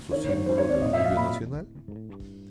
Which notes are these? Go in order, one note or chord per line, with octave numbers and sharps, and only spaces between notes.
D#3 C#5
G#2 C#5
G#3 C5
C#5
C4
D5
A#2 D#5
E5
F#3
F5
A#2 B5